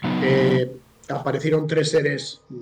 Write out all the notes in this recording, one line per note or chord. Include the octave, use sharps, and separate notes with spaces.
C#3 F#3 B3 D#4